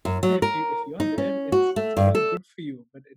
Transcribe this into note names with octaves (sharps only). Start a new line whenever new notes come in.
F#2
F#3
A#4
D#4
C#4
F#4
A3
G2
A4